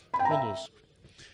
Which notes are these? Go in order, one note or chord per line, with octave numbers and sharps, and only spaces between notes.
B5
G5
A#5
E5